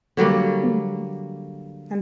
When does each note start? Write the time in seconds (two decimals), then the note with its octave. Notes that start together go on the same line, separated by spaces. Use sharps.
0.17 D3 F#3 G3 A#3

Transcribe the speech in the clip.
Mm. Men